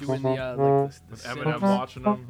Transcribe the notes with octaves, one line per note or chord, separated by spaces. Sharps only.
C3
C3
C#3
D#3
G3
G#3